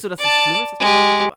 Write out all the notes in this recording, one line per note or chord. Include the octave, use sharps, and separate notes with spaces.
D5 A5
G#3 G4